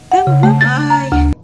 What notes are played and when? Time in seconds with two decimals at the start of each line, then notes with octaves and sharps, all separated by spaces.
0.12 F#5
0.27 C#3
0.43 A3
0.61 A6
0.90 A#5
1.12 D2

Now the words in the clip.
Vamos, vamos". Ai,